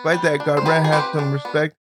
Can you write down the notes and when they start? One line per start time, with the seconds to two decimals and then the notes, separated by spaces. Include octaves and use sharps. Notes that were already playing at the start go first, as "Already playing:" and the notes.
Already playing: B3
0.12 G3
0.40 D4
0.57 C5
0.66 D#4 G4 B4
0.84 G#4
0.92 C4 G4 B4
1.19 D4
1.45 B3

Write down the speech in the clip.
Despite that, Garbrandt had some respect